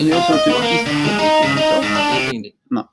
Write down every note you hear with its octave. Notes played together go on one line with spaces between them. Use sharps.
F4
D#5
B3
A#3
D3
G#3
D#4
C#3
D#4
G#2
D4
C3